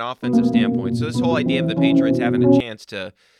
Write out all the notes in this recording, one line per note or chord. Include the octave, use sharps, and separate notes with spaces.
B2 B3
A#3
B2 B3
B2 A#3
B2
A#2
A#2
A#2 B3
F3
E3 C4
E3
E3 C#4
E3 C4
B2
B2
B2
C#4